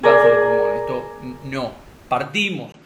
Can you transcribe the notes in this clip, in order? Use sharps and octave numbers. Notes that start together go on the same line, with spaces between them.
G#4 A#4 D5